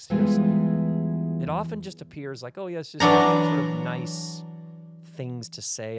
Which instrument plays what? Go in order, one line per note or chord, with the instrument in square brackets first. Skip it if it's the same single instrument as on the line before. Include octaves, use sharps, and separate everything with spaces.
[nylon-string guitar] E2 E3 G3 G#3 F4 B4
[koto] E3 F#3 D4 A#5